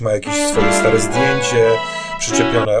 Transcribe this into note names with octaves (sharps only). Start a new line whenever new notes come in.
D4
G3 A3 D4 E4 F4 F5
B4 C#5 F#5 G#5
E5 B5
C#4 E4 F#4